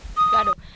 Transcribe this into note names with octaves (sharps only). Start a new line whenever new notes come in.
D#6